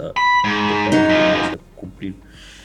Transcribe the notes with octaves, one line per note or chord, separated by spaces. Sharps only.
B5
G#2
F#3 D#4
F#2 F3